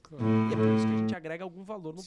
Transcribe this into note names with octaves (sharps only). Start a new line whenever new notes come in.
A2
A2